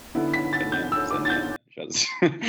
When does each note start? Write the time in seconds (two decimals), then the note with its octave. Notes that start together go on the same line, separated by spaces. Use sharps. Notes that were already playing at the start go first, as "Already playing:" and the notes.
0.15 D3 B3 E4
0.34 B6
0.53 A6
0.72 G6
0.92 E6
1.11 D6
1.25 A6
1.30 G6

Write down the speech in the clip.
Trainieren, Sanieren, ich weiß nicht.